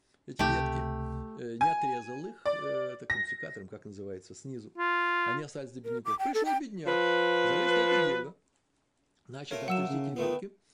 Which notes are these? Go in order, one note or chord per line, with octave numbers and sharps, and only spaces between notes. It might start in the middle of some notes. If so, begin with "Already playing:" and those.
C#2 C3 A3 G4
G#5
D5
A#6
F4
A#4
D6
G5
A4
G5
F3 B4
A3 F4 A#4 C#5
F#3 F#5 E6 E7
C#3
D#3 A3 B3 F4